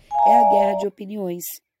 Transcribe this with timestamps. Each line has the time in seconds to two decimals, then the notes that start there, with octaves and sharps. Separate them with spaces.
0.11 G#5
0.15 F5
0.19 A#5
0.23 E5
0.26 D5